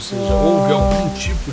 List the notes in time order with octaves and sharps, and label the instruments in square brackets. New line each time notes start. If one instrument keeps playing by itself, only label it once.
[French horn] G3